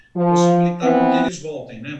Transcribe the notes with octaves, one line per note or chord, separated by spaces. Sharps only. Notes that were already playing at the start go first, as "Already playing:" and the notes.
F3
E3 B3 C4